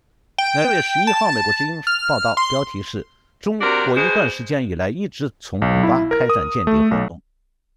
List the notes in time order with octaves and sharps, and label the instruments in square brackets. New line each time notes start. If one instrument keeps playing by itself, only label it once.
[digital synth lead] G5
A5
F6
C6
[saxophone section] C3 D4 F#4 A#4
B2 G#3 C5
[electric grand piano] B1
E4
A#4
D#6
A3
B1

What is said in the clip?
那六月十一号，美国之音报道，标题是中国一段时间以来一直从古巴开展间谍活动。